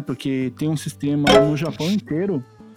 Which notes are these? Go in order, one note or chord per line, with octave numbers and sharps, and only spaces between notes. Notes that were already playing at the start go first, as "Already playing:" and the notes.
G#4 C5 E5 F#5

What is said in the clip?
Porque tem um sistema no Japão inteiro